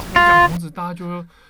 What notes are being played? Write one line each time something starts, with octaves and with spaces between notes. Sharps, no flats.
F4